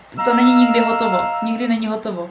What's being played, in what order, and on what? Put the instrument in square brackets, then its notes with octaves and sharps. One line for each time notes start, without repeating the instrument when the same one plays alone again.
[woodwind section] D#5 F5 A#5 E6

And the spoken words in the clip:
to není nikdy hotovo. Nikdy není hotovo.